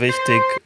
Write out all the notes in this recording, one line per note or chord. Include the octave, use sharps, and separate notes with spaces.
C5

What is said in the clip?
wichtig